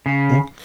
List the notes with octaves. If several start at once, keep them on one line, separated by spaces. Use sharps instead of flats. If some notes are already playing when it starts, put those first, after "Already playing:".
C#3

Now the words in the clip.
Mm.